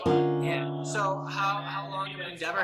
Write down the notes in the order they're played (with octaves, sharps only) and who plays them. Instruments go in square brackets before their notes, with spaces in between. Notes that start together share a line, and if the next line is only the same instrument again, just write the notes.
[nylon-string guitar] D3 C#4 F4 A#4 D#5